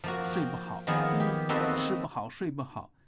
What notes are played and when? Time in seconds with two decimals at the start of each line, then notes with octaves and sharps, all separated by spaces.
0.04 F3 A#3 F#4
0.34 G5
0.87 D#3 F3 A#3 B3 G#4
1.20 G4
1.49 A#3 C4 D#4 F#4 A4 B4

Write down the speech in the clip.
睡不好、嗯，对，吃不好、睡不好，